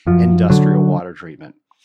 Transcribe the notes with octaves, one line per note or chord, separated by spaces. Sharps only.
F#2 F3
D3 F#3